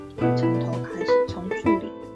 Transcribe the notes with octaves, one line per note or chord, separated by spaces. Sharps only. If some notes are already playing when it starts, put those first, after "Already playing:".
B2 B3 E4
E4
A4
B4
A4
E4